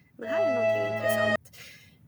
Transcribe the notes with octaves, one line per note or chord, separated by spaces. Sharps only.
A2 E5
G#3
D#5